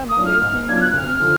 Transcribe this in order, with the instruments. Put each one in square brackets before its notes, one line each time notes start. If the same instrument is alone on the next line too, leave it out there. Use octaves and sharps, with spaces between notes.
[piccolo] D#6
[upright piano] F#3 D4 F4
[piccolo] F6
[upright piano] G#2 [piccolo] F6
[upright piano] F#3 D4 F4 [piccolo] G#6
[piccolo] F6
F#6
[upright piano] D2 [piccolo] F6
[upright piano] D3 F3